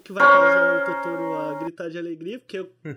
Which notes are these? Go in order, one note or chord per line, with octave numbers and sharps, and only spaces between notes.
C#4 A#4 C5